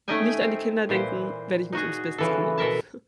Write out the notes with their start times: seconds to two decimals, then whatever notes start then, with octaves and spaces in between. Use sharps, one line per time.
0.08 A3 C#4 D#4 D#5 G5 G#5
0.41 C4
0.89 A#2 E3 C5
1.73 D#4 F#4 G#4
2.18 C#3 E3 A4
2.58 B2 A4 A#4 E5 A5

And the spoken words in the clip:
nicht an die Kinder denken, werde ich mich ums Business kümmern.